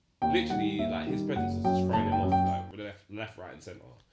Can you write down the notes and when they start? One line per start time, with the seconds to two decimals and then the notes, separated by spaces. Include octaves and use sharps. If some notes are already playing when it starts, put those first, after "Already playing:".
0.22 D#2 G5
0.50 D#3 G3 F#5
0.78 D#2 E5
1.07 D#3 G3
1.36 F#1 F#5
1.64 F#2 F#3 G5
1.93 F#1 A5
2.12 G5
2.22 F#2 F#3
2.32 G5